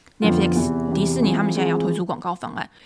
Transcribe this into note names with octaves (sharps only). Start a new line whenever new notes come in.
F2 D3 F3 B3 F4
E2 C3 E3
E2 C3 E3
E3 G#3 C4 F4 G#4
E3 G#3 C4 F4 G#4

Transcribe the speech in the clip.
Netflix、迪士尼，他们现在要推出广告方案，